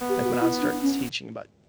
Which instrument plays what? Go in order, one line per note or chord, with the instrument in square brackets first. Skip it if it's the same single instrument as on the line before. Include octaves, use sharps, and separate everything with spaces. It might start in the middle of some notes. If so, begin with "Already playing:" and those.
Already playing: [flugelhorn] B3
[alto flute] G4
F#4
E4
D4
C#4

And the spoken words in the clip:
Like when I would start teaching about